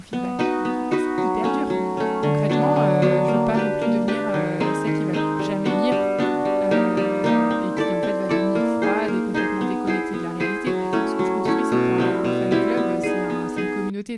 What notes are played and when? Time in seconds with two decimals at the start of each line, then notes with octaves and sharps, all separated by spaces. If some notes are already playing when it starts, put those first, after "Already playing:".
0.13 B3
0.39 D#4 F#4 B4
0.65 B3
0.91 D#4 F#4 B4
1.18 F#3
1.44 A3 C#4
1.70 F#3
1.97 A3 C#4
2.23 D3
2.49 F#3 B3 D4
2.76 D3
3.02 F#3 B3 D4
3.28 A#3
3.54 D4 G4 B4
3.81 A#3
4.08 D4 G4 B4
4.34 D#3
4.60 G#3 C4 D#4
4.87 D#3
5.13 G#3 C4 D#4
5.39 G3
5.65 B3 D4 F#4
5.92 G3
6.18 B3 D4 F#4
6.45 G3
6.71 A#3 D#4 G4
6.97 G3
7.24 A#3 D#4 G4
7.51 C4
7.77 E4 A4 D5
8.03 C4
8.29 E4 A4 D5
8.55 A#3
8.82 D#4 G#4 C5
9.08 A#3
9.34 D#4 G#4 C5
9.61 B3
9.87 E4 G#4 C5
10.14 B3
10.40 E4 G#4 C5
10.67 F#3
10.93 A3 C#4 E4
11.19 F#3
11.45 A3 C#4 E4
11.72 B2
11.98 G3 C4 E4
12.24 B2
12.51 G3 C4 E4
12.77 B3
13.03 D#4 G#4
13.30 B3
13.56 D#4 G#4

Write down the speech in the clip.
feedback. Mm. C'est hyper dur. Mm. Concrètement, euh, je veux pas non plus devenir euh, celle qui va jamais lire. Ouais. euh, et qui en fait va devenir froide et complètement déconnectée de la réalité. Ouais. Ce que je construis, c'est pas un fan club, c'est un, une communauté.